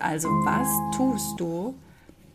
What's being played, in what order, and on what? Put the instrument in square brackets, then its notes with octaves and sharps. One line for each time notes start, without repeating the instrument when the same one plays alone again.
[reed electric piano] E2 D#3 G#3 C4 E4 C6
G#5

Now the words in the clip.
Also was tust du,